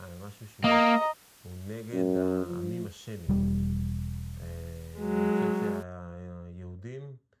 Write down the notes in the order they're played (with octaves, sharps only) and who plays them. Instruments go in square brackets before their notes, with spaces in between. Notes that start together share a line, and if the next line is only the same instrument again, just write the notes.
[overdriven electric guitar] A#3 [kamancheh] D#5 A#5
[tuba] F#2
F3
[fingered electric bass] E1 G3
[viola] F#3 G#3